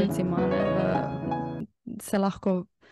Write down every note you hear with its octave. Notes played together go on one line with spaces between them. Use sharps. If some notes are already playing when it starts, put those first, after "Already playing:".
Already playing: E2
C#3 E3
E2 B4
C#5
D#5
C#3 E3 C#5
D#5
C#3 G#5
E3 B3
G#5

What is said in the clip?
-huh. recimo, ne, v, se lahko